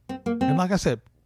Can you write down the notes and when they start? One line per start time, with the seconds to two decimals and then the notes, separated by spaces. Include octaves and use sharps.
0.09 C4
0.26 A#3
0.41 C4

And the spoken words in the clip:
And like I said,